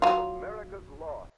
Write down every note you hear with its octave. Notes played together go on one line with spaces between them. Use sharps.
F#3 F4